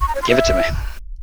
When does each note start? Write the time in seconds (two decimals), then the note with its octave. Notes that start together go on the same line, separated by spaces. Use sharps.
0.01 C#6
0.08 A#5
0.15 C#5
0.22 C6
0.29 E5